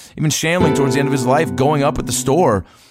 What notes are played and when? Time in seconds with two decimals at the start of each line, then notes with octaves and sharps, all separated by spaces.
0.60 C3 B3 E4 G4 A4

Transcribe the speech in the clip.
even Shandling towards the end of his life going up at the store